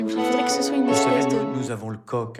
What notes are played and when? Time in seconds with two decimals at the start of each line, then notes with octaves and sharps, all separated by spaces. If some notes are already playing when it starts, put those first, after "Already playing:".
Already playing: A2
0.14 B3 A4 F#5
0.50 C#3
0.85 F#4 A4 C#5 E5
1.20 C#3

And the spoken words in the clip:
Il faudrait que ce soit une espèce Vous savez, nous, avons le coq.